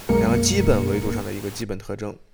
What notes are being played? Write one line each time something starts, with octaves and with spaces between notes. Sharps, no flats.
B1 F#2 G#3 A#3 A#4 C#7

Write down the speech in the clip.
两个基本维度上的一个基本特征。